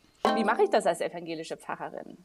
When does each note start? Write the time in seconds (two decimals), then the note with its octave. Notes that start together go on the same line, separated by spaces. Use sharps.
0.25 A3 C4 D#4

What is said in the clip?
Wie mache ich das als evangelische Pfarrerin?